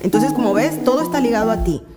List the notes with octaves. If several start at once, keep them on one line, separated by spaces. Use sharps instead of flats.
D#3 G#5
B3 D#4
D#3
B3 D#4
F3 B5
G#5
C4 D#4
G#5
F3 G5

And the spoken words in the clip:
Entonces, como ves, todo está ligado a ti.